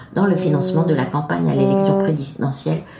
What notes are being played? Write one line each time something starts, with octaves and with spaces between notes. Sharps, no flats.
F#3
G3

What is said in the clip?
dans le financement de la campagne à l'élection présidentielle